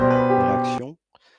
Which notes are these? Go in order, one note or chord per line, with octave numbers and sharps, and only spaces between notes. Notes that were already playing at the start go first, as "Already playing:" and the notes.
Already playing: B2 G3 C5
B4
G4